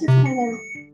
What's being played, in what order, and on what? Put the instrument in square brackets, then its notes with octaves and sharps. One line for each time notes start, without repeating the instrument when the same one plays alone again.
[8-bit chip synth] C3
C#7